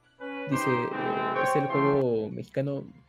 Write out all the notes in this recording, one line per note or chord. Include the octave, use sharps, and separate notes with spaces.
C#4 B4
D#4 G4 C5
C3 G#3 B3 C4
C5 C#5 G5
C#3 E3 F3 A3 G4 C6